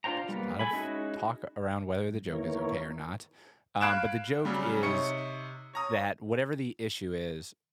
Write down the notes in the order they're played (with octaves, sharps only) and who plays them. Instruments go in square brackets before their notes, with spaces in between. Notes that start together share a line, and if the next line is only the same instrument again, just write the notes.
[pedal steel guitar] D4 F4 C5 G5 A#5
G3 A#3 B3
A4 G#5 B5
G#3 C#4 D#4 E4 F#4
[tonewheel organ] G2
D#3 A#3 B3 E4 A#4 C#5
[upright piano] F5 B5 F#6 G#6 D7 E7
C#3 F#3 G3
C3 D#4 C#5 C#7
C#5 A#5 D#6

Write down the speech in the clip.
there's a lot of talk around whether the joke is okay or not. Um, but the joke is that whatever the issue is,